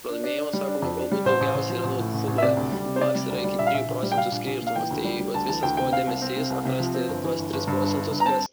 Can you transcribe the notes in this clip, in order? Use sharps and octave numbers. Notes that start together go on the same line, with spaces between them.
D4
D4
D4
G3
D4
F2
D4
G3
A1 C5
A1
A1
F3
A1
A2
A1
A1
E5
C3 D5
D2
G3
C3
C5
C3 D5
G3
D2
G3
A#1 E5
F5
A#1 E5
A#1
G3
G5
G3 F5
A#1
A#1
A#2
F5
E3 G5
D2
G3
G3
D2 A5
E3 A5
D2 G5
C3 G5
C4 F5
C2
C4
C3
C2
C3
F3
C4
G1
E3
G1
G1
G2
G1
G1
G2
A#5
C4 A5